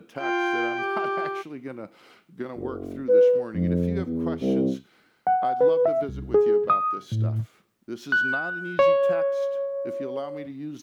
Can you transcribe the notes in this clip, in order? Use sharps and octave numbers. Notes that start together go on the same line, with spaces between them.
F4 G5
G4
F#1
B4
F2
E2
C2
F#5
B4
E5
C2
G#4
D#6
A2
F#6
C#5